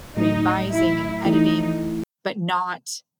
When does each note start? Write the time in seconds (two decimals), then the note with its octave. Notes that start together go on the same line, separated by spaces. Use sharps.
0.16 A2 F#3 A3 D#4
0.71 E4
1.25 E3 A3 D#4 E4